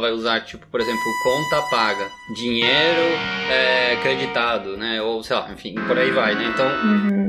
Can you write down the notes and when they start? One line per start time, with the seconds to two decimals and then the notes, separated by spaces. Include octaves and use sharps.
0.81 B5
2.63 A#4 F#5
5.77 E3 F#3 G#3 A3 C4
6.25 A3 C#4 C5 F#5
6.44 D#4 F#4 A4 B4 E5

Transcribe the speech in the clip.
vai usar, tipo, por exemplo, conta paga, dinheiro é, creditado, né? Ou sei lá, enfim, por aí vai, né? Então, uhum.